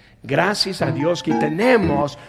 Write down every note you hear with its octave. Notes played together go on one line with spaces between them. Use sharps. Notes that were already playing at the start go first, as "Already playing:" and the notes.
A#2 D3 D#3 E4
A5
A#3 E4 A#4 G5 G#5
A#6
F5 A#5 A6 B6 C#7
F2 G#3 D#4 E4 E7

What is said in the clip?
Gracias a Dios que tenemos